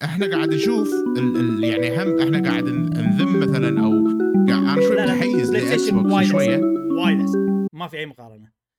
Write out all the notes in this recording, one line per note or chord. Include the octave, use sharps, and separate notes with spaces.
G4
E4
G4
G4
D4
F#4
B3
B3
E4
E4
D5
B4
B4
E4
E4
F#3
D4
D4
E3
E3
G3
C#4
G4
D3
E4
A3
E4
E4
F#4
G3
C#4
C#4
B4
B4
B3
B3
F#4
F#4
C#4
F#4
G3
D4
G3
C#5
E4
E4
E4
C#4
G3
C#4
G4
G3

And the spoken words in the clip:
إحنا قاعد نشوف ال... ال... يعني هم إحنا قاعد نذم مثلا أو قاعد أنا شوي لا لا متحيز PlayStation وايد شوية. احسن وايد أحسن. ما في أي مقارنة.